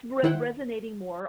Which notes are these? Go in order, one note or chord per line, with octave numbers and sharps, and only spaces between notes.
D#3 E4 C5 F#5 G5